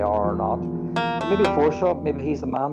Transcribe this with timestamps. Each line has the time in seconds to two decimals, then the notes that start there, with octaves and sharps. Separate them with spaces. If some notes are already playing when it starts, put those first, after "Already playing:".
Already playing: E1 E2
0.24 F3
0.60 E2
0.96 F3 A#3
1.21 A3
1.33 E2
1.44 G3
1.69 E2
2.05 E2